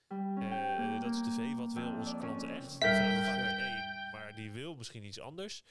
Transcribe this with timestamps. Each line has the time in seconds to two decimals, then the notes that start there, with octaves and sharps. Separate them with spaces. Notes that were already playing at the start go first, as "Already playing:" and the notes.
0.10 G3
0.37 C#4
0.51 G5
0.78 A#3
1.05 A#3
1.76 F2
2.06 D5
2.23 C#4
2.82 D#2 G3 A#4 E5 G5 B6